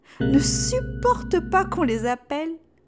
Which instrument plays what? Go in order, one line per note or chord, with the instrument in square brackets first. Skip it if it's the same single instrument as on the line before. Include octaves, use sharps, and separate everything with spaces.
[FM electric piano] A#1 C3 G#3 A#3 F#6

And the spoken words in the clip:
ne supportent pas qu'on les appelle